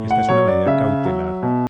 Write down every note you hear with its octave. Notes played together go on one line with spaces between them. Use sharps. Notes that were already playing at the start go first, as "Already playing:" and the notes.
Already playing: A2
F#5
F#3 C#5
D5
C#3 E5
F#3
B2